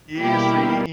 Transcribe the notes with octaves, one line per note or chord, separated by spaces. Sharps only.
B2 G3 A#3 E4 G4